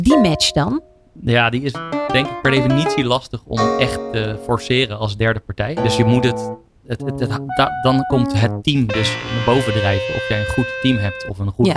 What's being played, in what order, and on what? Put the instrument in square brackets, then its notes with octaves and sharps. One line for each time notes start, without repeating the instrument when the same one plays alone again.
[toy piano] F#4 D#5 F5
[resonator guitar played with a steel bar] E3
D4
G4
F4
A#3
D4
E4
G#4
[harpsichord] C#3 A#3 D#4 F#4
[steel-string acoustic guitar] A2 B4 G5
[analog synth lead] C#3
F#5
C#4
G#2
[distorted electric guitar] C5 A#5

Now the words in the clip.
die match dan? Ja, die is denk ik per definitie lastig om echt te forceren als derde partij. Dus je moet het, het, het, het dan komt het team dus naar boven drijven. Of jij een goed team hebt of een goede